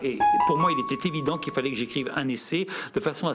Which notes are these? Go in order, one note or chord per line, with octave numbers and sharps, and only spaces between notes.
G#5
B5
C#6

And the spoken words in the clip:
Et pour moi, il était évident qu'il fallait que j'écrive un essai de façon à